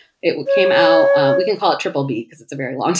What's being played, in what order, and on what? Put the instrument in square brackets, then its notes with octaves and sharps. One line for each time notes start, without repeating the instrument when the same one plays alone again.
[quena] C#5